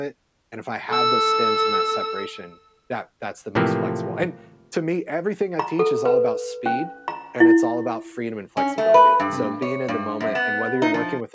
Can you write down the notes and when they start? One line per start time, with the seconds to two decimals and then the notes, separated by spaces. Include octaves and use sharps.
0.88 A4 E6
3.55 A2 C3 E3 F3 A#3 C4
5.59 A#5
5.79 A4
6.05 B4
6.66 C#4
7.08 A#5
7.40 E4
8.57 C#4
8.78 A3
8.94 B4
9.20 G2
9.62 C#5
9.88 G2
10.20 F#2
10.35 B3
10.82 D#4
10.94 F3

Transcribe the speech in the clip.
it. And if I have those stems and that separation, that that's the most flexible. And to me, everything I teach is all about speed and it's all about freedom and flexibility. So mm. being in the moment and whether you're working with